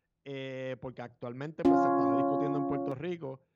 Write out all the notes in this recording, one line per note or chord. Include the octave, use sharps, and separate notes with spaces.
C#4 F4